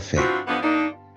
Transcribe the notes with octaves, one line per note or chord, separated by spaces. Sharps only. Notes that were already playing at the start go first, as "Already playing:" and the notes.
E3 F3 C4 D4 F4 F#4
D3 E3 F3 B3
A#3 D4 D#4